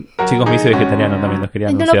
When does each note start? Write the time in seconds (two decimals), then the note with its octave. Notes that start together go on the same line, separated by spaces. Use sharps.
0.19 F#3 F#4 A#4
0.46 D#3 D#4 G#4
0.73 G#2 C#4 F#4
1.00 C#3
1.27 F#3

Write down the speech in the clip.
chicos, me hice vegetariano también, los quería no, anunciar.